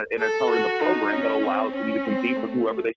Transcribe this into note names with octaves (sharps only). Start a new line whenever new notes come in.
A4
F#4
D#4
C#4
C4
C#4
C4
A3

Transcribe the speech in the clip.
a, and a tone in the program that allows them to compete with whoever they